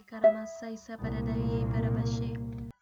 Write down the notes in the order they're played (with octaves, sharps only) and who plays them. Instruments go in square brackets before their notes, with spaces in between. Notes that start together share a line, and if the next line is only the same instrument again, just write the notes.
[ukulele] E5
[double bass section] C2 A#2 A#3